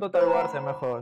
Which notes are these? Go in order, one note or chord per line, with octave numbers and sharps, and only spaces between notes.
C5
B5
A#5
F#5
B5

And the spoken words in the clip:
Total War se juego.